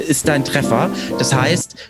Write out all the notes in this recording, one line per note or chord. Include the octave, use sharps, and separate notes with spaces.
C4 D#4 F4 A4
G3 B3 C4 E4 D5 F5
D4 E4 A#4 C5 C#5
A#2 D3 C#4 D#4 B4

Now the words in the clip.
ist dein Treffer. Das heißt,